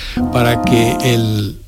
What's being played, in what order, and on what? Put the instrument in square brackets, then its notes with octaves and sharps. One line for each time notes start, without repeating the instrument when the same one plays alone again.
[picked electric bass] E1 B3 [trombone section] F3 D#4 F4
[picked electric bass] F#3 A3 B3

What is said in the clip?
para que el